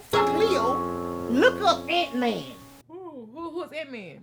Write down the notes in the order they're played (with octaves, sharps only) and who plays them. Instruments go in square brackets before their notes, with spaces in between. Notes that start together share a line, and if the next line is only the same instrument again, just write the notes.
[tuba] F2 [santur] C#4 E6 [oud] G#4